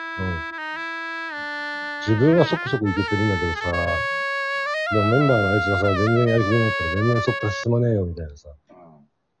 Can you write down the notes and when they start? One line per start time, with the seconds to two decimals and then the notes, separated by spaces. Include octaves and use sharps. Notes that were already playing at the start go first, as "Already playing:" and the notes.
Already playing: E4
0.52 E4
0.59 D#4
0.77 E4
1.33 D4
2.09 D#4
2.19 D4
2.28 D#4
2.33 F4
2.38 E4
2.47 D#4
2.57 F4
2.67 G4
2.85 A4
2.97 A#4
3.08 A4
3.56 G#4
3.61 A4
3.73 C#5
3.86 C#5
4.66 D5
4.75 D#5
4.87 F5
4.93 E5
5.12 F5
5.21 E5
5.29 F5
5.83 F5
5.88 E5
5.97 D5
6.07 F5
6.16 E5
6.26 D#5
6.39 D5
6.51 C#5
6.95 C#5
7.01 D5
7.15 D5
7.27 C#5
7.40 C#5